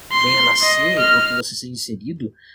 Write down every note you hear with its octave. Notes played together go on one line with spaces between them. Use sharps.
C6
D#5
F6